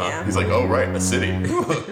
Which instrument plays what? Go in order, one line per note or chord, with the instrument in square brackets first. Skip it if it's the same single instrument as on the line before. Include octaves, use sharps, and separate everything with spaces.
[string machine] F#2